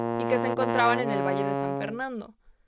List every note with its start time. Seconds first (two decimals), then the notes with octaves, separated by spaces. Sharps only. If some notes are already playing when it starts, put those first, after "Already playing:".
Already playing: A#2
0.57 A#2
1.03 C#3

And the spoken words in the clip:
y que se encontraban en el Valle de San Fernando.